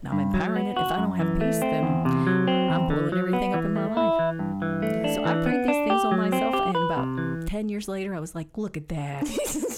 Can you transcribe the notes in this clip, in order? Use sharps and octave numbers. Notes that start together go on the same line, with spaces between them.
G2
F#3
B3
F#4
F#2
E3
A3
C4
E2
C3
F#3
C4
E2
D3
F#3
B3
E3
A3
E4
E3
G2
E3
A3
D4
E3
B3
D4
G4
F#3
C4
G4
B4
C3
E3